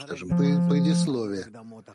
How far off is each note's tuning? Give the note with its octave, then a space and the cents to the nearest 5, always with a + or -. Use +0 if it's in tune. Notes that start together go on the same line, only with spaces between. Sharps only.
F3 -5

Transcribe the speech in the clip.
скажем, предисловие.